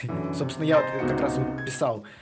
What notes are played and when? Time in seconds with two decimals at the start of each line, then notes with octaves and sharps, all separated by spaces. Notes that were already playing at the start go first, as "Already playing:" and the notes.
0.09 F#2 D3 E3
0.42 C3
0.73 C5 D#5 G#5 A#5 C6 A6
0.99 C#2 C3 B3 D#4 F#4 C#7
1.58 G#6